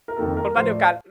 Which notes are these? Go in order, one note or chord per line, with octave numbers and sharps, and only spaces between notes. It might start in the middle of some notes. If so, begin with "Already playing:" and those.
A#4
F2 D#3 A#3 A4
A#4
A2 F3 A3 C5
D5
F5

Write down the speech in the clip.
คนบ้านเดียวกัน